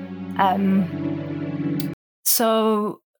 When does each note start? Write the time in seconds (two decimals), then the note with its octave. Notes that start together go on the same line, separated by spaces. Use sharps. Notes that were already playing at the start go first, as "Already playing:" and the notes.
Already playing: G2 F#3 C#4
0.34 D3 D4
0.62 E3 E4